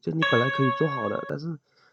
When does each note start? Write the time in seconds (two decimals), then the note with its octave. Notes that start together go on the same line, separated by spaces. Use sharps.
0.22 C#5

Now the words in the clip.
就你本来可以做好的，但是